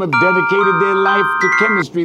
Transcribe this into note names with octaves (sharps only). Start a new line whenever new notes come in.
A#5 D6 F6 D7
C6 D#6 G6
C6 D#6 G6
B6
C#6 F6 C7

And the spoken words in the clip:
have dedicated their life to chemistry,